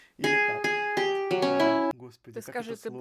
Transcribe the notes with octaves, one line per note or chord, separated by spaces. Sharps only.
G#4
G#4
G4
F#3
C#4
E4